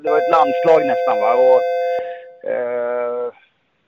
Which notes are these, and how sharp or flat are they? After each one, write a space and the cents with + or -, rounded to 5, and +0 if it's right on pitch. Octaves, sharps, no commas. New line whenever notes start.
C5 -35 F5 -10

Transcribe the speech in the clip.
det var ett landslag nästan va. Och, eh,